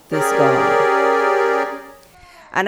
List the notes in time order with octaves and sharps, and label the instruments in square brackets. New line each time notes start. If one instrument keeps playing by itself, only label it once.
[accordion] C#4 G4 G#4 A#4 D5